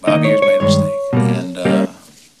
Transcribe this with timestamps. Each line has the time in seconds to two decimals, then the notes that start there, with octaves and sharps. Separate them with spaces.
0.07 D#3 A#3 D#4 D#5
0.25 C#5
0.42 C#5
0.60 G2 D#3 G#3 C#5
1.13 B2 G3 A#3
1.65 G3 A#3 C#4